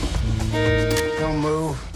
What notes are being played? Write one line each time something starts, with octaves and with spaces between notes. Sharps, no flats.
A2
D#4 A#4